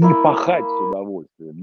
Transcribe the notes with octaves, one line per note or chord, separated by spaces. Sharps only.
A#3 E4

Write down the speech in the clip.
не пахать с удовольствием,